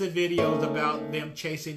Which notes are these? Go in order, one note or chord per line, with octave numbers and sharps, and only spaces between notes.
A3 A#3 C#4 D#4